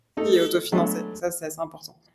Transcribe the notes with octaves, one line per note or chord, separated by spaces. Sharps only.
A3 D#4 A4
D3 F#3 G#3 A3 B3